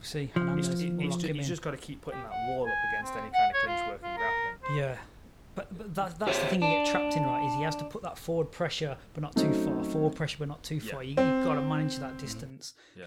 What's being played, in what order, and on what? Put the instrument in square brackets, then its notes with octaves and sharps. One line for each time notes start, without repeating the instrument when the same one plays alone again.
[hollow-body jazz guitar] F3
[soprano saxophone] G4
F#5
G#5
C4
F#5
C#5
F4
F4
A#4
C5
[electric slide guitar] G4 C5 C#5 E5
D4
[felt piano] F#3 A3 C4 C#4 D#4
[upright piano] C4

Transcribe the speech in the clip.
See, Hernandez He's, he's lock ju- him he's just got to keep putting that wall up against any kind of clinch work and grappling. Yeah. But, but that, that's the thing you get trapped in, right? Is he has to put that forward pressure, but not too far. Forward pressure, but not too far. Yeah. You, you got to manage that mm-hmm. distance, Yeah.